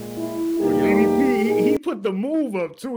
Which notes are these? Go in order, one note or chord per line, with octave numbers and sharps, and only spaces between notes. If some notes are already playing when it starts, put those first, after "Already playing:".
Already playing: A#2 G#3
E4
E2 B2 G3 A#3 D#4 G4
A#2 A#3 D#4 G#4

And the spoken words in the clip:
Yo. DDP, he, he put the move up too.